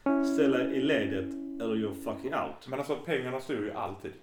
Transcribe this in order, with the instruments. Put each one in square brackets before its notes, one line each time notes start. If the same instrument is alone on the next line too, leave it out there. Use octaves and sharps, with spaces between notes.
[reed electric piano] C#4 E4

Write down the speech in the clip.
Ställa i ledet eller you're fucking out. Men alltså pengarna styr ju alltid.